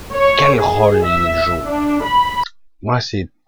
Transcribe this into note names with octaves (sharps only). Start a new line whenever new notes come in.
C#5
G#4
E5
D4
B5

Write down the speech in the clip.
Quel rôle ils jouent? Moi, c'est